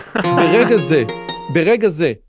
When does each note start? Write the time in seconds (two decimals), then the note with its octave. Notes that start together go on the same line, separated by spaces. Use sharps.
0.24 F3
0.45 G#4
0.77 C#5
1.09 A#4
1.29 A#5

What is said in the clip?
ברגע זה, ברגע זה,